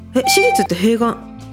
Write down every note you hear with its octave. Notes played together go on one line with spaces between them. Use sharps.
G5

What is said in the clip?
え私立って併願